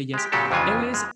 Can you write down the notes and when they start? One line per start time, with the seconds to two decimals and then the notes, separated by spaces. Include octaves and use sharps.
0.14 G#3 G4
0.32 A#2 C#3 F#3 F#4 G4 A4
0.51 F2 C#3 E3 G#3 F4 G#5
0.94 G#3